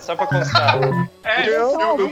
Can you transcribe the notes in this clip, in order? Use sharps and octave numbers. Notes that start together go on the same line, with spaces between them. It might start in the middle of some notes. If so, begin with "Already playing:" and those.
G#5
C#3 F#6 G6
A2
C#3 G4 G#4 C5
C3 F3 B5 A6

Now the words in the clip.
Só pra constar. É, Leandro,